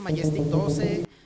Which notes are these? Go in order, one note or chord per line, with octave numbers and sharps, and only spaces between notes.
D#3
D#3
D3
D#3
D3
F3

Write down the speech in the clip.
Majestic 12,